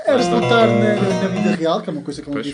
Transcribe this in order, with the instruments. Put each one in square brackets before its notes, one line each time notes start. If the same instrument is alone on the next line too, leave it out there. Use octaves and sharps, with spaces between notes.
[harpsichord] F3
B2
A#2
B1
D#4
G#2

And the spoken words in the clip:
Era pilotar na, na vida real, que é uma coisa que ele não Pois.